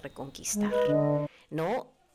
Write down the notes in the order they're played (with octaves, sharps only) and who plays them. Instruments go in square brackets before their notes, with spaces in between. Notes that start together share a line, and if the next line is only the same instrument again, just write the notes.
[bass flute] G#3
[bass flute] B4 [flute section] D#5
[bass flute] D3